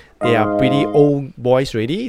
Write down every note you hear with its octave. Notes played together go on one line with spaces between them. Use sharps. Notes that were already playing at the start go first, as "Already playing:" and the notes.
G#2 D#5 F5 C6